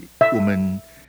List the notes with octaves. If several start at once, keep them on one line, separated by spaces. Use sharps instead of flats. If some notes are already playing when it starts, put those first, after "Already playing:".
E5